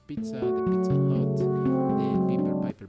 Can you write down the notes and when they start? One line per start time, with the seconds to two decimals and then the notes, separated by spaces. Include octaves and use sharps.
0.17 A3
0.42 F#4
0.67 F#3
0.90 C#3
1.15 A3
1.40 F#4
1.65 C4
1.89 G#3
2.14 F#3
2.39 D4